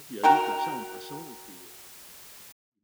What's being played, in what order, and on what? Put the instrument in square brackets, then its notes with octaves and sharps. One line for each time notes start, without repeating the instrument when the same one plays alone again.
[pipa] F#4 A#4 G5 A#5